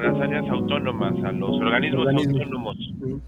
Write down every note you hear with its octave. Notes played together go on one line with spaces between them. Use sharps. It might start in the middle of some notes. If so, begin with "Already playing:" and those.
D3 G#3 C#4 G#4 D5
G#2 F#3 B3 F#4
C#2 B2 F#3
B1 B2 F#3 C#4 G#4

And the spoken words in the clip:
las áreas autónomas, a los organismos, autónomos,